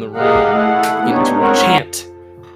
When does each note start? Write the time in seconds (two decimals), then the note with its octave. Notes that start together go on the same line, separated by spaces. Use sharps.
0.17 G4 G#4 A#4 D#5 F5 F#5
0.56 A3 E4 A4 F#5
1.07 B3 D4 D#4 G4 C#5
1.39 G#3 C4 A#4 C#5 F#5